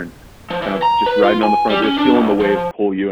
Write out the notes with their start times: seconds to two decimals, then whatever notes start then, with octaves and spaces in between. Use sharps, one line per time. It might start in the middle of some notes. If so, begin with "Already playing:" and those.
0.50 F3
0.62 E3
0.82 A#5
1.06 B4
1.24 F4
1.43 G#5
1.69 G3
1.84 C#4
1.98 D4
2.14 B1
2.40 F3